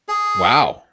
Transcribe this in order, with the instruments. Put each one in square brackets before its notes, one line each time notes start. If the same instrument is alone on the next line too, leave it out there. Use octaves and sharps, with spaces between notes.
[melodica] G#4